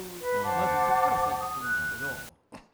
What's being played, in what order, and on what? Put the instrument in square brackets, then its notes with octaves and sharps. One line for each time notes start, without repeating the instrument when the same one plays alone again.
[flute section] B4
C5 F#5 A5 D6
D#6
F#6